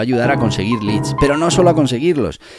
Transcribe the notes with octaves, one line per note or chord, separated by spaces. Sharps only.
F#5
C#2 C3 D#3 G#5
A#5
C6
C#2 C3 D#3 A#5
A#5
C6
A#5
C#2 C3 D#3 G#5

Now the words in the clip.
a ayudar a conseguir leads, pero no solo a conseguirlos,